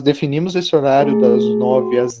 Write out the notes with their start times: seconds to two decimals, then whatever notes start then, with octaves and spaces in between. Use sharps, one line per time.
0.99 A3 G#4 A5
1.70 F#4 G4